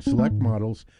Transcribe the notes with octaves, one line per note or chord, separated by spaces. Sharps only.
C#4
A3
G#2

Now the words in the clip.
select models.